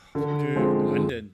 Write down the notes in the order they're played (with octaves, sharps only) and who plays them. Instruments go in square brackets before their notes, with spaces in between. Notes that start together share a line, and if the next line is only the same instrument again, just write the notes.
[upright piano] D3
F3 G#3 C4